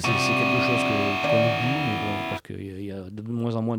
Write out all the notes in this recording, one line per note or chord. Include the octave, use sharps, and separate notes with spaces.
C3 F3 G3 E4 F#4
D#3 C#4 D5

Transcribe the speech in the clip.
C'est, quelque chose qu'on oublie, mais bon, parce qu'il y a de moins en moins